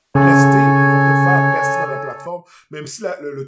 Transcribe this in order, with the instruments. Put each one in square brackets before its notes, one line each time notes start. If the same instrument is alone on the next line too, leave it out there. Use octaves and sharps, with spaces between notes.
[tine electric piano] C#3 [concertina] A4 C#5 G#5